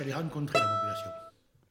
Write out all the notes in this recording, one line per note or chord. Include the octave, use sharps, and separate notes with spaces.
E5